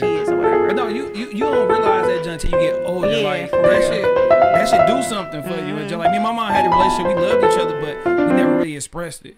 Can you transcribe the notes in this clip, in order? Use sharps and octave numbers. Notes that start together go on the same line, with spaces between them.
G#4
F4
A4
G#4
A4
B4
A4
A4
B4
C5
D5
C5
D5
C5
B4
C5
E5
F5
E5
F5
E5
F5
A5
G#5
B5
A5
C5
C5
B4
A4
F4
D4
C4
D4